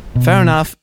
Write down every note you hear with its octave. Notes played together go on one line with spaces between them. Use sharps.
B2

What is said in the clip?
Fair enough.